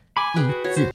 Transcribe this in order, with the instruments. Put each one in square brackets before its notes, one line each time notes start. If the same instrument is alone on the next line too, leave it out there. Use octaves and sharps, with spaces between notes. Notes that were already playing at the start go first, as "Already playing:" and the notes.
[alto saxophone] G#5 [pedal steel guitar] B5 D6
[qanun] G#4 G5 [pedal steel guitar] B4
[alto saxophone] F#4
[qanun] F#4 [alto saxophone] C#5
[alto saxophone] C5